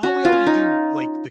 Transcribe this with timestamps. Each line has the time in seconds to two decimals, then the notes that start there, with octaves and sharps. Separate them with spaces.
0.03 C#4 F#4
0.25 F4
0.32 C#4
0.47 D#4